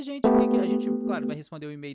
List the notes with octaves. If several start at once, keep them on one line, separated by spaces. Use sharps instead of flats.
A3 B3 G4